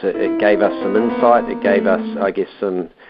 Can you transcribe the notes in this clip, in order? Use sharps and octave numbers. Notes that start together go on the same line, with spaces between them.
E4
E4
D#4
C4
B3
A#3
B3
A#3
A3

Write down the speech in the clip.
It, it gave us some insight. It gave us, I guess, some